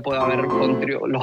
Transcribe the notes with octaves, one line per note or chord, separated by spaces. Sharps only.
D6
B2 C6
A3 C4 E4 C6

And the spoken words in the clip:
puede haber los